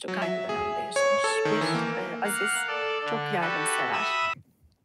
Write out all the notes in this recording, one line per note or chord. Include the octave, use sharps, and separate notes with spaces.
F#3
E5
G#4
C#5
A4
D#3
E3
A#3
A#3 F5 F#5
A4 D5
D3 D4
F#4 G4 A4 B4
E5 B5 D#6 E6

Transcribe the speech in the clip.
çok aynı dönemde yaşamış bir e, aziz, çok yardımsever.